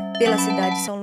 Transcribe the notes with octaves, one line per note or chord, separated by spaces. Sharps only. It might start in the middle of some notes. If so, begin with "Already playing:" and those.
Already playing: G3 C#4 E5
E5
F#3 C#4 F#5
B5
A5
F#5
A5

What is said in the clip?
pela cidade de São